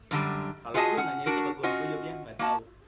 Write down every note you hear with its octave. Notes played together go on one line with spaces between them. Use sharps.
F#2 D3 G3
F4 F#4 G#4 A4 D#5 A5
C#4 F#5
D4 F#4 A#4
C#4 F4 F#4 D#5
A#3 F#4 A5